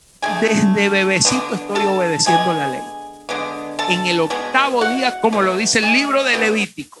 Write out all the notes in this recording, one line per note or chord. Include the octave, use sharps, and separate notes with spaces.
D3 A3 G#4 G#5
D3 G#3 B3
A4 A5
D3 G#3 B3 G#4 G#5
D3 G#3 B3
A4 A5
B2 G#3 B3
F#4 F#5
B2 F#3 A3
G#3 G#4
D3 F#3 B3